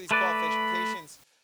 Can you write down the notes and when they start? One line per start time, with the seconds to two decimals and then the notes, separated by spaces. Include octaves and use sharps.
0.11 A3 B4 D5 B5